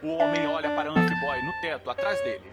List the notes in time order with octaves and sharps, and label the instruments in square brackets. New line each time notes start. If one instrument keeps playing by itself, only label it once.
[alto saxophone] D4 [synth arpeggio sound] E5
[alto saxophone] D4
[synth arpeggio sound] F3 B3 [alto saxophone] A4
[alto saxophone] A5
C#5